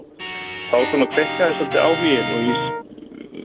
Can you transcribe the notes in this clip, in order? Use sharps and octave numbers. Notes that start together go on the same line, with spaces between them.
F#4 A#4
D4 D#4 G4
C#3 F#3 D#4 F5
D#2 C3 D#4 F5
A#4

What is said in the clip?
og þá svona kvekkaði svolítið áhugin og í,